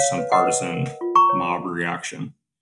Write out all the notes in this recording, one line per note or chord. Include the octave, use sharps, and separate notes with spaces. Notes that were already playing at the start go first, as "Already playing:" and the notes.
Already playing: C#5 F5
B4
D#5 F#5
B4
A#4
F4
A#5 C#6
C#5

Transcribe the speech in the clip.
some partisan mob reaction.